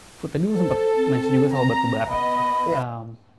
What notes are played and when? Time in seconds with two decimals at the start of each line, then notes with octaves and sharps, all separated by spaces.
0.55 A4 C5
0.96 C4
1.55 A#5
2.09 B3 D#5 B5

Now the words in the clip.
Food tadi lu sempat mention juga soal batu bara. tuh. Iya. Um,